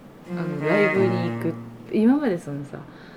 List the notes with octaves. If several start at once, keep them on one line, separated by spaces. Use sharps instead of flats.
F3
D#3
A#2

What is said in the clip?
あのライブに行く今までそのさ